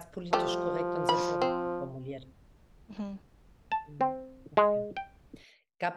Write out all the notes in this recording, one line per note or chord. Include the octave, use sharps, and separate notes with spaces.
F3 G3 A3 G4
B5
C4
A5
C4
G#3
G5